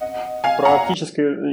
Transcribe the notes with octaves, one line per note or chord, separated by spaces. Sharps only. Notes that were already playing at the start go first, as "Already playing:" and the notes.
Already playing: D#5 F#5
F5 G#5
F#5 A#5